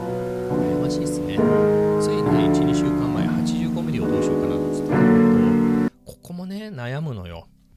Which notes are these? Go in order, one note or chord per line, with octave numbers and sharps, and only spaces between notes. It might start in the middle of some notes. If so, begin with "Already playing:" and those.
Already playing: B2 F#3 B3 F4
D2 D3 F3 B3
G#2 D#3 G#3 D#4 A#4
D2 D3 F3
F2 D#3 A#3
D#3 G#3 B3 D4 F#4
F#2 D3 F#3 A#3 D4